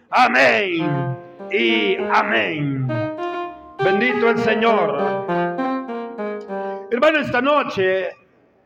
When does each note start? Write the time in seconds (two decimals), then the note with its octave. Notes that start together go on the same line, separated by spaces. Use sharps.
0.79 F3
1.40 G3
1.69 A#3
1.99 G#3
2.89 D#4
3.19 F4
3.79 G4
4.09 G#4
4.38 A#3
4.68 G#3
4.99 G3
5.29 F3
5.58 C4
5.88 A#3
6.18 G#3
6.49 G3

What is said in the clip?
Amén y amén. Bendito el Señor. Hermano, esta noche